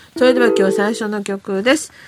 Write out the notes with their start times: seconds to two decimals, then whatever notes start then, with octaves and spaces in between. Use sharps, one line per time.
0.16 E4
0.26 B4
0.36 G4
0.46 A4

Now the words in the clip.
それでは今日最初の曲です。